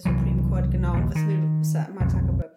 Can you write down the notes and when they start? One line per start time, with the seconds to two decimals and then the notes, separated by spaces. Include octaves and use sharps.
0.05 C2 E3 F#3
0.93 A#1 D#2
1.15 D#3
2.00 B1 F2